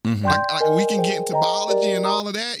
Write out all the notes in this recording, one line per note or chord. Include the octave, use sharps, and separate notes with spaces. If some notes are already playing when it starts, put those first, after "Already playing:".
D5 G5 C6 G6
A#4 D#5 G#5
G#4 C5 G5
C5 D#5 G5 A#5
G4 A#4 D5
D#5 A#5 D#6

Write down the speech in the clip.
Mhm. Like like we can get into biology and all of that.